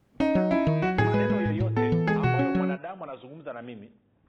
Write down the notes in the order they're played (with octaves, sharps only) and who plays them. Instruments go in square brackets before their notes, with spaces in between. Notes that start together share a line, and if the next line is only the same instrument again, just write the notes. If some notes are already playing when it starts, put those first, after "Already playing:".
[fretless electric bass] C#4 [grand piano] D#4
[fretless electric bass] F#3
[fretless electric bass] C#4 [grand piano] E4
[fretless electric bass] D#3
[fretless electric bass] F#3 [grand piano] F#4
[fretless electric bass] A2 [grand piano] G#4
[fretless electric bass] G#3 [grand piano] B4
[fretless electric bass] G#3
A2
A2
[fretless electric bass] B3 [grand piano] A4
[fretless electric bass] E3
[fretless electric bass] G#3 [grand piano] G#4
[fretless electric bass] B2 [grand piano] F#4
[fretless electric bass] C#4
F#3